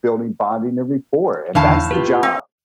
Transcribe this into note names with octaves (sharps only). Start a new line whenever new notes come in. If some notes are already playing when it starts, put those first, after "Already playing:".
E2 A2 D3 D#3 F5 A5
F4 G4 B4
C4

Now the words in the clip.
building bonding and rapport. And that's the job.